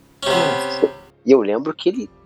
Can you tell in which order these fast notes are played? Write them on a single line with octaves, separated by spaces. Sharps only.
C#4 C3 B3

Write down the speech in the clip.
É. E eu lembro que ele